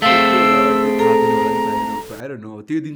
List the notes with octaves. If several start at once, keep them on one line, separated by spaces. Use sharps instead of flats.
A3 C4 G#4 F5 E6
A4 A#5